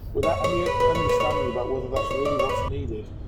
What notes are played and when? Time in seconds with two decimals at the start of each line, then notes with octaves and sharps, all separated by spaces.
0.23 C#5
0.44 C#5
0.66 B4
0.80 B4
0.95 C#5
1.09 B4
1.20 C#5
1.31 B4
1.96 C#5
2.11 C#5
2.25 D5
2.39 C#5
2.49 B4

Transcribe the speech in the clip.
without any understanding about whether that's really what's needed